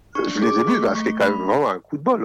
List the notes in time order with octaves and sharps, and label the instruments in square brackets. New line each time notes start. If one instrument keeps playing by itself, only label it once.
[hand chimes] D4 C#6
G#4 D6
A3 C#6
A3 C#6
D4 B5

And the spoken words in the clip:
je les ai vus, bah, est quand même vraiment un coup de bol.